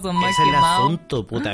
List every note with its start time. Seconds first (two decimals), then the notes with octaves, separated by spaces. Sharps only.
0.17 B5